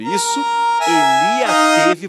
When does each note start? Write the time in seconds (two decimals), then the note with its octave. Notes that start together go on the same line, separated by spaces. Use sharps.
0.04 A#4 A#5
0.80 E5 G#5
1.45 D#4 D#5 F5